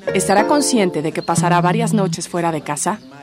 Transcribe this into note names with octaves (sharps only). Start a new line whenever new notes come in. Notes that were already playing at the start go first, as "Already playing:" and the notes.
D#2 A#4 C#5
D4 F4 A4 C5 A#5
E3